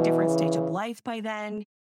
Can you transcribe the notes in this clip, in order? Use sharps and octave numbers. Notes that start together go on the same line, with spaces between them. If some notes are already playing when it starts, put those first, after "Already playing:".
Already playing: B2 E3
C#3